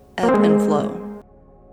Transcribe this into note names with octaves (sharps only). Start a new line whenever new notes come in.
A#3
C4
G#3